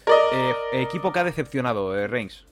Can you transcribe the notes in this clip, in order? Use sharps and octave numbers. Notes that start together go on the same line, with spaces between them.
A#4 D5 D#5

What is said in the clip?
Eh, equipo que ha decepcionado, eh, Reigns.